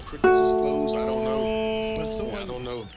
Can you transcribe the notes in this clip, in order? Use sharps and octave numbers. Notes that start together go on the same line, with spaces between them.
A3 F#4